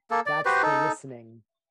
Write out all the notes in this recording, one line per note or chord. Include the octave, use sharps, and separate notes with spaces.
A#3 A4
D5
F#4 G4 B4 C5
D#4 A4